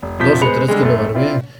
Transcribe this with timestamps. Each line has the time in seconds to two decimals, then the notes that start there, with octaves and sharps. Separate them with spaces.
0.02 F1
0.19 F2 C3 F3 D4 G6 B6
0.41 G#3 B3 C5 B5 C#7 F7
0.68 D3 G3 G#3
0.82 F#1 A3
1.14 C4 E4 F4 D5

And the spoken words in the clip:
dos o tres que lo barbean,